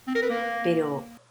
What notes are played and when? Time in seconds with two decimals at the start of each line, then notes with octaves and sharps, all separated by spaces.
0.07 C4
0.15 A#4
0.22 B4
0.30 A#3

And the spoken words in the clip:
Pero,